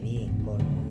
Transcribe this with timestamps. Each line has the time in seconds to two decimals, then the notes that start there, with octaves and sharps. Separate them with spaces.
0.02 A#2
0.16 A#3
0.28 G#2
0.40 A#3
0.59 D3
0.72 D#2